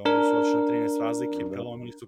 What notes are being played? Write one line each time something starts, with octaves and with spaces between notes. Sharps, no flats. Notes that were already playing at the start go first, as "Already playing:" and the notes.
D4 A#4